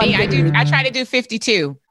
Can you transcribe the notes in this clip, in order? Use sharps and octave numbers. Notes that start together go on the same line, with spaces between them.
F3
C#3
G3
G2
D3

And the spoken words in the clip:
I do. I try to do fifty-two.